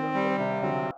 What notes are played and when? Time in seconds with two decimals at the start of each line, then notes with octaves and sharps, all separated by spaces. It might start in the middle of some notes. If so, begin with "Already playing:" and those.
Already playing: D#3 C4
0.15 G3
0.38 C3
0.62 D3 F#3 C4